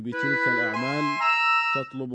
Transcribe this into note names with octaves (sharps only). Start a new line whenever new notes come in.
E4 B4
E5 G#5 C6
A#5 E6